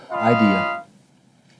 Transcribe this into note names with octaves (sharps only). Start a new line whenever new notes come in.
C#4 F4 D#5 F5 B5 D#6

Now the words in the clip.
idea.